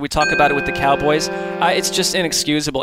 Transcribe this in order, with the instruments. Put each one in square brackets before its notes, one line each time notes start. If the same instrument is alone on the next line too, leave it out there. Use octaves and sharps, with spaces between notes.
[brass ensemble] F3 G3 [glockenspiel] G6 D#7